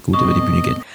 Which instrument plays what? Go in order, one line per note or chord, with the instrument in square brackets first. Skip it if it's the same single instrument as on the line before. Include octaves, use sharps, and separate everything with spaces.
[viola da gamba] F2 B3 [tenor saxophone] D#5 [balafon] C#6